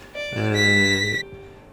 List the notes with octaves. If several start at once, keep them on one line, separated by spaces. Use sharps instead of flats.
D5
A#6 B6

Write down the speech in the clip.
euh,